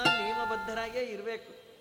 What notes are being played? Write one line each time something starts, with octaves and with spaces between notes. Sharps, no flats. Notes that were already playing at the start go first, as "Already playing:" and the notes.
F5 A5